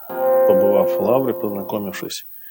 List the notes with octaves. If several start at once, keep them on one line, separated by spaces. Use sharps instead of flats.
C3 F3 A#3